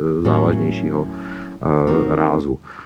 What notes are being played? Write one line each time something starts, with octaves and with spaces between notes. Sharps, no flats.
A2 F#3 A#3 C#4
D#3 A3 C4 F#4 A#4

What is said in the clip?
závažnějšího rázu.